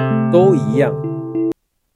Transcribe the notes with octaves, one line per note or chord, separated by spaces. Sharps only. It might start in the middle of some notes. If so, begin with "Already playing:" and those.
Already playing: C3 A4
A3
D3
A4
E4
E4